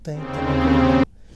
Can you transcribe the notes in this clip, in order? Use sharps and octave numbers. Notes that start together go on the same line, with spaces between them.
D#2 C#3 C4